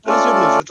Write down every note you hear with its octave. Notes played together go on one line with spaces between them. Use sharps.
A3 C#4 F4 A4 D5